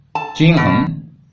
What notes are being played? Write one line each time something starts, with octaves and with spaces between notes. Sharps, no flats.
A5
B2